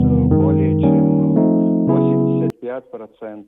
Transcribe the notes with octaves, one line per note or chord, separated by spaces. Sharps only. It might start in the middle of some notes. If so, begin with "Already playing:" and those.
Already playing: E2 C3 D#3 G3 B3
F#2 D#3 G#3
D#3 G3 A#3 C#4
F3 A3 C4 D#4
C#3 F#3 B3 E4 G#4